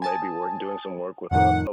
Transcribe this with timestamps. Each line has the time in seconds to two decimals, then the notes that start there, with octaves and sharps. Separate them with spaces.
0.02 G#5 A5 D#6
1.31 F2 A2 D#3 F#5